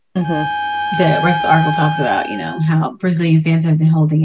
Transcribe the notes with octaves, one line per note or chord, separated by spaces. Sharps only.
G#5 G6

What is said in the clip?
mm-hmm. the rest of the article talks about, you know, how Brazilian fans have been holding